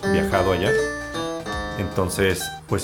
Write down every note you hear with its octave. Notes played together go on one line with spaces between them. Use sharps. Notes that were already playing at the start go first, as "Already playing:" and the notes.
G3
A#2
A4
D4
E3
G#2
G5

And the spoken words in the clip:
viajado allá. Entonces, pues